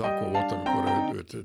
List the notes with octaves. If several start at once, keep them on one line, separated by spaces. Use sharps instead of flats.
G3 D#5 G5
D4 F5 A5
C4 G5 A#5
G5 A#5
D#4